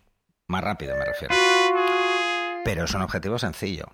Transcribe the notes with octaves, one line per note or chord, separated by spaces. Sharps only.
D5
F4 F#4 B4
G#4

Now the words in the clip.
Más rápido, me refiero. Pero es un objetivo sencillo.